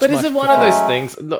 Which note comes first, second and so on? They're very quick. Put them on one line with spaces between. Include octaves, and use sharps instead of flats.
C#4 A3 G#3 F#3